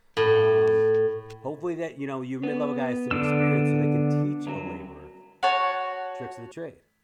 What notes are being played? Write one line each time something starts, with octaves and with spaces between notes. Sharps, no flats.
A2
B3
D3 D4 E6
G2 F#3
F#4 C#5 A5